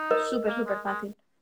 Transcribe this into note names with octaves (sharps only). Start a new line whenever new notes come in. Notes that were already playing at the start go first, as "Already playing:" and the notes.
Already playing: D#4
A#4 D#5
A#3
G#3
G#3